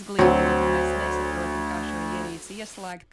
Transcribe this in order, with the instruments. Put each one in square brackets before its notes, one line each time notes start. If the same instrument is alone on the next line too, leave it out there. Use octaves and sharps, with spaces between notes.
[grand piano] D2 [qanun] F#3 C4